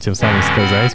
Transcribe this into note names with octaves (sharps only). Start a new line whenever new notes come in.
F2 B2 D3 E3 G#3 C#4
A#2 C4 F#5 B5 F6